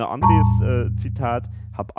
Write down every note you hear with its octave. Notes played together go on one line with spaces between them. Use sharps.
E2 A2 G3 A5 A#5 C#6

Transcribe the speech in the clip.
ein anderes äh, Zitat, hab